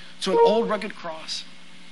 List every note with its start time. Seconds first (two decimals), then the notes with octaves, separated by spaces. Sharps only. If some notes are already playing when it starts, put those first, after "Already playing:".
0.32 A#4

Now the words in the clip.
to an old rugged cross.